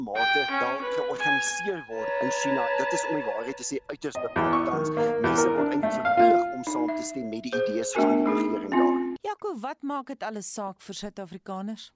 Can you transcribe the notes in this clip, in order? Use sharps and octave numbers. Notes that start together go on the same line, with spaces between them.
G5
C#4
B4
G#5
B4 C#5 A5 A#5
D#5
E2
C#6
D#3
A#3
E2
A#4
D4
A3
F5
F4
D#4
E5
G#4 C5
A3 B3 D4 F#4 A#4 G#5
A3 D#4 G#4
C4 C#4 F4